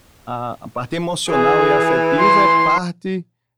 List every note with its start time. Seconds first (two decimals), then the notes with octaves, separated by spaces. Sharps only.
1.29 E3 G#4
2.19 C6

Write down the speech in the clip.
a, a parte emocional e afetiva é parte